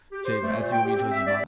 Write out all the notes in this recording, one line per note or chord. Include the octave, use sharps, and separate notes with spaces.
G4
C5
A3
A#2
G5
G4
C4
E5
D5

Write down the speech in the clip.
这个 SUV 车型吗？